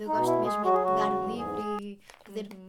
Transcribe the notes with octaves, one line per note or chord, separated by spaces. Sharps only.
D#4
B2
E4
G#3
G#4
F#3 F#4
G#4
F#4
C#3
E2
G#2 G#4